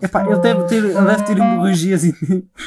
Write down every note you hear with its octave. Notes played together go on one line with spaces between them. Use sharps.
G3
F3
G3
G#3
A#3